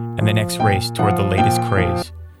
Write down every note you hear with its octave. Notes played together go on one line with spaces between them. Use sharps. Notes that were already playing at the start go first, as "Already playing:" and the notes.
Already playing: A#2
F3
A#2 G5
F3 F#5
A#2 G5
F3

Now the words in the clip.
and the next race toward the latest craze.